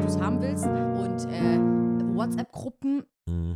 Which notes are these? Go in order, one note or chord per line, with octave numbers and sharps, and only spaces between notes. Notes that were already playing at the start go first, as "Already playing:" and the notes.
Already playing: F#2 D3 G#3 D#5
B2 A#3 F5
A#2 F3 A#3